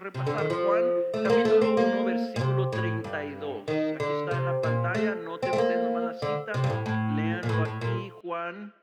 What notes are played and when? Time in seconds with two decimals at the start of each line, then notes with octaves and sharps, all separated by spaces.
0.14 C3
0.27 D3
0.38 D#3
0.50 F3
1.14 A3
1.25 C4
1.30 A#3
1.45 A3
1.62 C4
1.77 A#3
2.36 A#2
2.41 C3
2.72 A2
3.04 G2
3.68 D#3
4.00 D3
4.31 C3
4.63 A#2
4.95 A3
5.43 C4
5.53 A3
5.58 A#3
6.22 D3
6.54 C3
6.64 G2
6.70 A2
6.86 A2
7.43 A#2
7.49 A2
7.65 A2
7.81 A#2